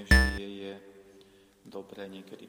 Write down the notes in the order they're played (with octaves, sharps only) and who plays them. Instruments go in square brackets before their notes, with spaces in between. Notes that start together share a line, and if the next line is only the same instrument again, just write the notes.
[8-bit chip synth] C2 A6